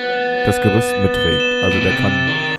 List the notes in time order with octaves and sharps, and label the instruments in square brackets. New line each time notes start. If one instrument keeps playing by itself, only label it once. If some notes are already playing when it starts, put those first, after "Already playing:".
Already playing: [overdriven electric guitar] B3 [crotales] A6
[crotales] E7
A6
E7
A6
G7
E7
G7
[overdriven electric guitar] A2
B2
[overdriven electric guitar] C3 [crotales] A6
[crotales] A6
[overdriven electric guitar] D#3
[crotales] A6